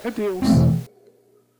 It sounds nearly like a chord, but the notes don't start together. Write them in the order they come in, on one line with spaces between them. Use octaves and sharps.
C4 A3 E3 B2